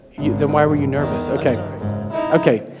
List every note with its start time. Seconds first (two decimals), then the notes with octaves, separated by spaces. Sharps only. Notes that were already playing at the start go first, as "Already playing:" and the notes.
0.18 G#1
0.63 A#1 G2
0.95 E2 D#3
1.39 G2 D#3
1.79 F#1 G#2
2.12 D#4 E4